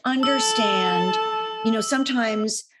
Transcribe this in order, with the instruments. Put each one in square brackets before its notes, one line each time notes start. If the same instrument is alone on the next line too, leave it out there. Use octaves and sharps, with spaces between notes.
[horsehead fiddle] A4 A5 [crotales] E6